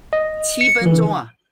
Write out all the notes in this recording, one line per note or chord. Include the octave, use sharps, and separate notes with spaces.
D#5
C#7
E3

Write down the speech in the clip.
七分钟啊，